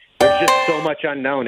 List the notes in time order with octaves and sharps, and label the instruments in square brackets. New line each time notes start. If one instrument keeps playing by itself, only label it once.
[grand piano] D5 [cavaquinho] G5
[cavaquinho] C5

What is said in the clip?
there's just so much unknown.